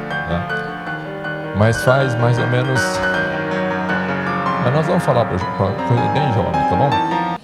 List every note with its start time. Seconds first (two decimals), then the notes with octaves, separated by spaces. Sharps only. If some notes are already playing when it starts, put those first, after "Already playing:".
Already playing: D2 D3 F3 A3
0.11 D2 G6
0.30 F3
0.50 A3 F#6
0.67 D3
0.87 D#2 F#6
1.05 G3
1.24 D#2 F#6
1.44 D#3
1.62 D#2 G6
1.75 F#6
1.82 G3
1.87 F6
2.00 D#2 G6
2.19 D#3
2.37 G#1 G6
2.57 D#3
2.65 G6
2.75 F#3 F#6
2.95 F#2
3.03 F#6
3.14 G#1 G6
3.32 D#3
3.51 F#3
3.70 F#2
3.89 F#1 F#6
4.08 C#3
4.26 F3 D6
4.46 F2 C6
4.65 F#1
4.84 C#3
5.03 F3
5.21 F2
5.40 F#2 B5
5.60 G3
5.78 C4 A#5
5.97 D#3 G#5
6.16 F#2 G5
6.35 G3
6.53 C4 G#5
6.73 D#3
6.92 E2 A5
7.11 F3 A#5